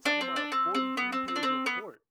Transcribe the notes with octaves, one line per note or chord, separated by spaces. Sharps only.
D4
C4
D4
C4
C4
B3
C4
C4
D4
C4
B3